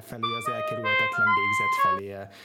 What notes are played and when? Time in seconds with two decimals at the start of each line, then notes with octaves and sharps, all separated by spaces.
0.23 D6
0.46 D#5
0.84 C5
1.14 F5
1.26 C6
1.78 C#5